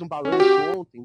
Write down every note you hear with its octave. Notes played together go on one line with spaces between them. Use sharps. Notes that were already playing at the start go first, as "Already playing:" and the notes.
C#4
F#4
G4